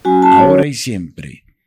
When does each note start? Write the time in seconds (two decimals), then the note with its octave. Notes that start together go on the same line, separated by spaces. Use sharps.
0.05 F#3 C#4 F#4 G#5
0.22 A5
0.39 C#5